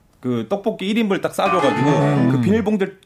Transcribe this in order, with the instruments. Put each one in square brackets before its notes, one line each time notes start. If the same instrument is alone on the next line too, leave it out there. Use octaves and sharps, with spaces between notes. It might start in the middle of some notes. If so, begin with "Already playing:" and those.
[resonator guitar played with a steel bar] G2 [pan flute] F#5 [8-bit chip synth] C6 [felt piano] D6 D#7
[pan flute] D4 [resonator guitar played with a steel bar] G#4 A4 [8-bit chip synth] A5
[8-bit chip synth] D3 [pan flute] C4
[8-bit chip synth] E3 [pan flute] F4 [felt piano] C#5
[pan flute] G#3 [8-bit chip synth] B4 E5 F#5
[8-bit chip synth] E3 [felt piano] G#3 E4 [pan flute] D5